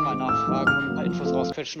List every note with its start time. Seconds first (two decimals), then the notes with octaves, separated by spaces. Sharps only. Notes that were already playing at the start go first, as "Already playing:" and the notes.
Already playing: D#3 D6
0.09 G#3 C4
0.28 A2 E6
0.47 E3 G3 A#3 D#4
0.67 C#3 F6
0.87 F#3 A#3
1.05 F3
1.25 A3 C4 F4 A4